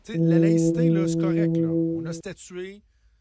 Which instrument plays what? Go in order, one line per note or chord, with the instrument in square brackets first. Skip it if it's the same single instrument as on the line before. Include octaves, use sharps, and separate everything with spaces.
[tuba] E3
E3